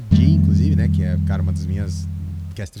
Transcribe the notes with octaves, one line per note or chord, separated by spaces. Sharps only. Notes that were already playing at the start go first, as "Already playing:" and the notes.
F2 D#3 G3 A3